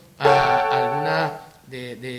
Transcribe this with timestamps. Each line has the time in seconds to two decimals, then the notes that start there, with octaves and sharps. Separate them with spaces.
0.25 A4 C#5 F#5 G5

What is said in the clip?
a alguna de,